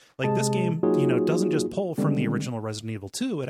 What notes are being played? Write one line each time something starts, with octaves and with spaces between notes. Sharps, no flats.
C3 G#3 G#4 A5
F#3 A#3 D#4 F4 F#4 G#4
D3 D#3 G3 G#3 B3 C4